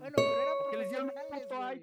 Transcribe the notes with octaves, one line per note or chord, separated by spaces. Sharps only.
C#5